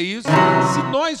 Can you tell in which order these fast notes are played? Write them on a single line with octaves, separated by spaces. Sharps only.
C#4 D#3 E3 C3 F#3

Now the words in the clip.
isso? Se nós